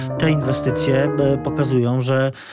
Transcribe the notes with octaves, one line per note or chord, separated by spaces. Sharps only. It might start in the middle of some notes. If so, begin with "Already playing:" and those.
Already playing: C3
D5
D2
D#5
D2
D5
D#3 B4
D#3
G#4
D#2
D#3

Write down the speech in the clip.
te inwestycje pokazują, że,